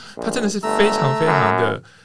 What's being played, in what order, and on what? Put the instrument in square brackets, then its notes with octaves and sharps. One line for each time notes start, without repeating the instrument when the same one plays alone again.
[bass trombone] A#1
[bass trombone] G1 [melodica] A3 A#5 E6
[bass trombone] F#2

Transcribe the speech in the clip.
她真的是非常非常的